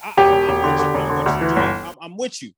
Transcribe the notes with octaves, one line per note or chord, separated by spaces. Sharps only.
E1 G4
E1
E1
D3
D3
E1
D3
D2
E3
G1